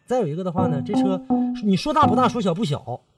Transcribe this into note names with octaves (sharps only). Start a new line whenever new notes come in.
A2 E3 B3
C4
B3
A2 E3 B3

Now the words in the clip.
再有一个的话呢，这车你说大不大，说小不小，